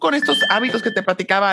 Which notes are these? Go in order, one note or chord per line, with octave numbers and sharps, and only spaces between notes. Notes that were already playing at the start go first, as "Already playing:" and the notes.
A6
G7
A6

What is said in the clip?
con estos hábitos que te platicaba,